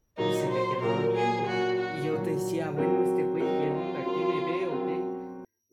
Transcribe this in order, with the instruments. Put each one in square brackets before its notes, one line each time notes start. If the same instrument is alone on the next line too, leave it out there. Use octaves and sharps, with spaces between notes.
[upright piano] A#2 F#3 A#3 [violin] D#4
[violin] C5
[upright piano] A#2 F#3 A#3 [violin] A#4
[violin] G#4
[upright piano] A#2 F#3 A#3 [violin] F#4
[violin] F#4
[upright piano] A#2 F#3 A#3
F#3 C4 F#4 A#4
[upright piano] F#3 C4 F#4 A#4 [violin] D#4
[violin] F4
[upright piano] F#3 C4 F#4 A#4
F#3 C4 F#4 A#4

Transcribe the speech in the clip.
y se me quedaba viendo. Y yo te decía, bueno, este güey, ¿qué onda? ¿Qué me veo? ¿Qué?